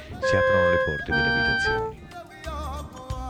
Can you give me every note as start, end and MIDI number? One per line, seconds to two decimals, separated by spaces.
0.23 0.84 72
0.23 1.03 92
1.10 1.55 58
1.10 1.76 79
1.65 1.88 69